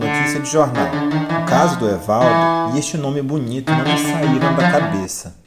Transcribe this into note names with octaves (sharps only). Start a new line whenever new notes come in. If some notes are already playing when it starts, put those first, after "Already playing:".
D3
C#3
D3
D#3
E3
F3
E3
D#3
D3
D3
D#3
E3
F3
E3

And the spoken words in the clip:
Notícia de Jornal. O caso do Evaldo e este nome bonito não me saíram da cabeça.